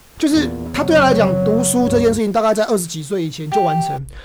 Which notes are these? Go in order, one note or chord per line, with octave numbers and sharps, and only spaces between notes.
E2 A#2
F#1 C3 F#3 C#5
C#2 G2 C#5
G4